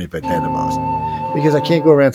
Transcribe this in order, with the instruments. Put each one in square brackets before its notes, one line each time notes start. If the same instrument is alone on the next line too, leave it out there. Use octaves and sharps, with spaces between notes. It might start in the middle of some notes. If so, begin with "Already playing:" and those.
[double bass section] A1 D#2 C3 [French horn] C4 [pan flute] A5
[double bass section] D3 E3 C4 [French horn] C5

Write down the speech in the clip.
it, but they're the boss because I can't go around